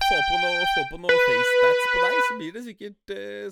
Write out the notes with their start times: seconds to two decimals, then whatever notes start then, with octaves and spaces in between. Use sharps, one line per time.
0.01 G5
1.09 B4